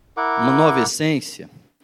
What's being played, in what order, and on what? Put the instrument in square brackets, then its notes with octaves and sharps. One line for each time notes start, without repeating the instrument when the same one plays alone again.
[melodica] E4 A#4 F#5 D6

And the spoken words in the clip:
uma nova essência,